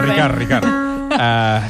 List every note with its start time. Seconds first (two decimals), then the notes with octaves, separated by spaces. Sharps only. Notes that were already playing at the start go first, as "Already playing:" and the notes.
Already playing: C#4
0.62 C#4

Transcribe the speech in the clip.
Ricard, Ricard. Uh,